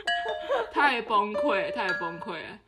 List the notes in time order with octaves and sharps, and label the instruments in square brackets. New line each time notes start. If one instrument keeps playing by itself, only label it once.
[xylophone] F5 G#6 F#7
D#5
[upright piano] D5
[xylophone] F6 G#6